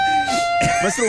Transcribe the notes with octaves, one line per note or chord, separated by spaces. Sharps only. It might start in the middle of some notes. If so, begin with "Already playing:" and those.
Already playing: G5
F5